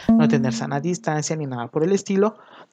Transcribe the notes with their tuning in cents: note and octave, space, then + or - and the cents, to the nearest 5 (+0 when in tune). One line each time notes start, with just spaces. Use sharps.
A#3 -45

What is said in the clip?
no tener sana distancia ni nada por el estilo,